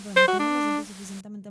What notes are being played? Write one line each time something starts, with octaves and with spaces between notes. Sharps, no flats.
C5
F#4
D4